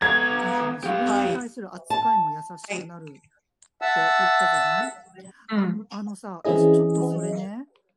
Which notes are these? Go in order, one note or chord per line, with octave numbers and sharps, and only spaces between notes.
B3 A#5 G#6
G4 F5
A5
E5 F#5 A5 E6
E3 C4 C#4 E4 G#4 D#5